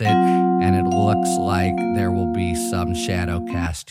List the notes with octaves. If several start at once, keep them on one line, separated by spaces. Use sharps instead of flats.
F#3 C4 F4 F#5
F5
A#3 F4
C4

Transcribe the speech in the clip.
it, and it looks like there will be some shadow cast